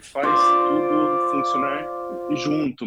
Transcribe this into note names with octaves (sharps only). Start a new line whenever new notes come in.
F4 C5 D5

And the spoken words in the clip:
faz tudo funcionar junto,